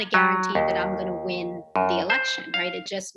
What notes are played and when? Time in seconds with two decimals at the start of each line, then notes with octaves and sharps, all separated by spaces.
0.14 F#3
0.55 D#2
1.76 F#2
2.10 C5
2.54 F5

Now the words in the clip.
a guarantee that I'm going to win the election, right? It just